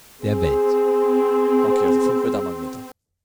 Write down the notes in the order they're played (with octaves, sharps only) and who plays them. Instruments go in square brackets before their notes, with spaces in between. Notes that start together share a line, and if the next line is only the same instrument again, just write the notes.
[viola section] C4 [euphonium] G#4